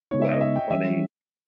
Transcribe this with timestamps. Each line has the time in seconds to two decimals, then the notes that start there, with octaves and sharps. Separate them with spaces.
0.11 C#3 G#3 B3 D#4 C#5
0.22 E5
0.31 D#5
0.41 E5
0.56 G5
0.70 E3 G3 C#4 E5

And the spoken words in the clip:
wel, oedd e'n